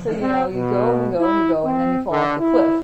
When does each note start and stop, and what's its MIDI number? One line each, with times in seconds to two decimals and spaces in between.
0.20 0.43 60
0.53 1.13 47
1.19 1.50 64
1.65 2.00 60
2.10 2.34 50
2.39 2.79 64